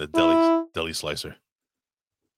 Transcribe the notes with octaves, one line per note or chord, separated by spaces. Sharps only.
E4